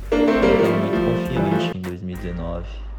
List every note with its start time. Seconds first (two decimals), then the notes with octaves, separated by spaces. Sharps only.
0.12 A#3 D4
0.28 A3 C4
0.42 G3 A#3
0.58 F3 A3
0.73 A3
0.83 G3
0.93 F3 A3
1.36 E3 G3
1.51 F3 A3